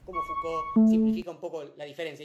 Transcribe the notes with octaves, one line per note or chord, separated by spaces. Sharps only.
C#6
A3